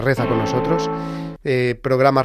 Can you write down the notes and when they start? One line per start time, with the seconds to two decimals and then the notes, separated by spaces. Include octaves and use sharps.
0.17 E3 A3 C4 C#4 A4 C5